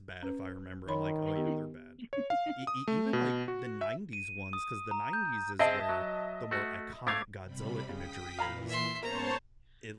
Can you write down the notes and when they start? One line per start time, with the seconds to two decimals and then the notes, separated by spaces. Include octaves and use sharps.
0.23 C#4 B4
0.88 D#3 C#5 B5 C6
1.36 B3 G4
2.13 C#5
2.30 F5
2.67 D#6
2.88 A3
3.13 B2
3.48 F#4
3.81 E5
4.13 D#7
4.53 D#6
4.91 A#5
5.13 G6
5.59 C4 G#4 D#5 E5 G5 A5
5.89 F#3
6.51 A3 F#4
7.07 A3 F5 D6 G#6
7.42 C3 G3 B5
7.89 C#3 G5 D#6 B6
8.39 A#2 E3 F5 A#5 B5
8.69 E5 C6
9.03 G#2 A#3 B3 C#4 C5 C#5 A5 A#5